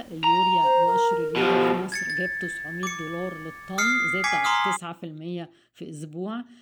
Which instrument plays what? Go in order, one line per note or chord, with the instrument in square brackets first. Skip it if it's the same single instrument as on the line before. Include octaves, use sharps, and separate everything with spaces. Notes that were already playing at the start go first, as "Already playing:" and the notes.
[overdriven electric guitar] A#5
[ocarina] C5
A#4
[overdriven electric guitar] B2 F3 [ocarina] G4
[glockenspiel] G#6 A6 C#7
A6
D6 C#7
D#6 F6 C7 C#7
G#5 D6 G#6 B6 C#7
A#5 C6 D6 D#6 F6